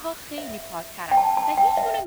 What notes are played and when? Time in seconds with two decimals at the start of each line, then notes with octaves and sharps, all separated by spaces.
0.38 E5
1.11 G5
1.17 A5
1.37 A5
1.58 G5
1.77 E5